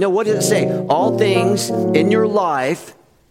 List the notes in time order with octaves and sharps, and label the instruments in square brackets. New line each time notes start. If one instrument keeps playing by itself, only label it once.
[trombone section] C3 D#3 F#3
A#2 G3 C4
A#3
A2 F#3 A#3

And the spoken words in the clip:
No, what does it say? All things in your life,